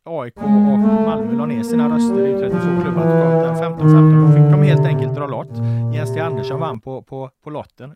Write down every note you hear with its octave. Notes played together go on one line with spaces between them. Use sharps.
G#3
A3
A#3
A#3
G3
F3
E3
D#3
D3
C3
A#2
C3